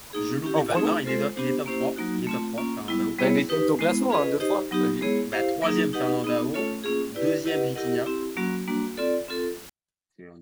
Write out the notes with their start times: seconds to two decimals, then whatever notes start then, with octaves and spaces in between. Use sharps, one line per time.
0.13 A#3 D#4 G#4
0.44 C#4 E4 G4
0.75 A3 C4 D#4 G#4
1.05 G#3 C4 F4 A4 C5
1.36 B3 D4 G4 C5
1.66 A#3 C#4 E4 G4 C5
1.96 F#3 A#3 D#4 F#4
2.27 A3 C4 F4
2.58 A#3 C#4 F4
2.88 G3 B3 E4
3.19 G3 B3 E4 G#4 C#5
3.49 D#4 G4 B4
3.79 G#3 B3 E4
4.10 C#4 F4 G#4 B4 D#5
4.40 D#4 G4 C5 D#5
4.71 F#3 B3 D#4 G4
5.01 G#3 B3 E4 G#4 C#5
5.32 E4 G4 C5 F5
5.62 F#3 A#3 D#4 G#4
5.93 D#4 G4 B4 D#5 F#5
6.24 B3 D#4 G#4
6.54 A3 C#4 F4 A4 C#5
6.84 A#3 C#4 F4 G#4
7.15 E4 G4 B4 D5
7.45 E4 G4 B4 D#5 F#5
7.75 E4 G4 A#4 D#5 F#5
8.06 C4 E4 G4
8.37 F#3 A#3 C#4 F#4
8.68 G3 A#3 D4 F#4
8.98 C4 F4 A4 D5
9.28 C4 F4 A4